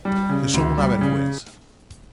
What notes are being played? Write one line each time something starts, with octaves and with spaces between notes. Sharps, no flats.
G3
C#3
D2
G3
C#3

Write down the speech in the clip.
que son una vergüenza.